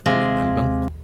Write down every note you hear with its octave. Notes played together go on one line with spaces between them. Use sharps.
C3 G#3 F4 G#4